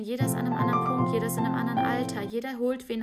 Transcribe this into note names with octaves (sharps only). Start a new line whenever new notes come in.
C3 F3 A3 C4
A5
C3 F3 A3 C4 C6
D6
D6
C3 F3 C4 C6
C3 F3 C4 A5
A2 F3 A3 C4 G5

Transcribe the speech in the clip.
Jeder ist an einem anderen Punkt, jeder ist in einem anderen Alter, jeder holt wen